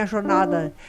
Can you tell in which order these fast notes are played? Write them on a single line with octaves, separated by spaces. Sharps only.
D4 F4 D5